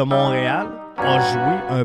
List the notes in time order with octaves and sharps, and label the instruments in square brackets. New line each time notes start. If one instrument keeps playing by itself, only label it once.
[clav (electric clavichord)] G3 [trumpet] D#4 [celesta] E6
[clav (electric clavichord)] G2 G3 C#4 [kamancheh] B3 F#4 [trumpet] F#5 [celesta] A#5 G#6